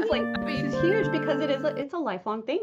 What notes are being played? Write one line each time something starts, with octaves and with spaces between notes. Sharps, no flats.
A#3 D5
G3
D5
D3
C5
D3
D3 A4